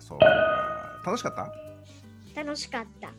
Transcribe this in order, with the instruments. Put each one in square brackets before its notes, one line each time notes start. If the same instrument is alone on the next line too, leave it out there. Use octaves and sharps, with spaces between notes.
[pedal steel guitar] D#5 F#6